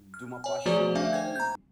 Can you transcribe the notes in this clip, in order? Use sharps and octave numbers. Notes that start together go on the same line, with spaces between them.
F6
C#5 G#5
F3 A3 F#4 G#4 C5 D5
A3 D4 E5 F5 G#5
C5 G5 G#6
A#5 G6